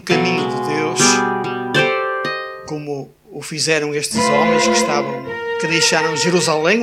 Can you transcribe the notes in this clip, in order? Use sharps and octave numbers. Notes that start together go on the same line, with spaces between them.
B2 F#3 A4 F5
G#3
G3 B3 G#4 D5
G3
G4 A4 C5 D5
D#5
A3 F4 B4 C5
A#4